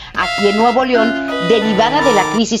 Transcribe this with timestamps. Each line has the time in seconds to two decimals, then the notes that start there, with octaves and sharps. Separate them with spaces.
0.21 E5 F5
0.94 C#4 F4 E5 F#6
1.29 B4 D#5
1.62 D#3 A4
1.99 A#4 B5 D6 E6 A6